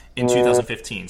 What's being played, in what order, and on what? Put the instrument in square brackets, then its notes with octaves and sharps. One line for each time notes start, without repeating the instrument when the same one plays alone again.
[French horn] B2